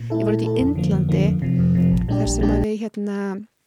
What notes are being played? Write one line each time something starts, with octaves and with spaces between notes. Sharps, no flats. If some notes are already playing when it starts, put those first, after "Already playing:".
Already playing: A#2
A3 E4 A4
A#2
A3 E4 A4
F2
D3 F3 A#3
F2
D3 F3 A#3
F2
C3 F3
F2
C3 F3
A#1
A#2 G3 D4 G4
A#1
A#2 G3 D4 G4